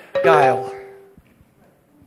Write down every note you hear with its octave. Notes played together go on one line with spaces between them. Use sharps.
C#5
G4
B4
G5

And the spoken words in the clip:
Gyle.